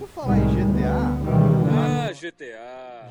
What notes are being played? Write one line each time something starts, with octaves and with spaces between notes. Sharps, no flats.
C2 A2 C3 D#3 G3 G#3
D2 B3
B2 D#3 E3 F#3 G3
D3 A#3